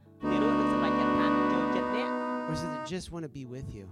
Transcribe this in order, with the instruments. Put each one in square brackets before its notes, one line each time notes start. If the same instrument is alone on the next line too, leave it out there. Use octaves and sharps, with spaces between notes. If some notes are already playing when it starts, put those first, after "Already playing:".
[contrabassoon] D2 [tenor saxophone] B3 [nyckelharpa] D4 F#4 [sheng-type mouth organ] D#4